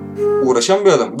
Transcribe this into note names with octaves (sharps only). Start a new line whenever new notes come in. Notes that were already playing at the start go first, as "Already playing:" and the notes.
Already playing: G2 D3 G3 A#3
G#4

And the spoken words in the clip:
uğraşan bir adam.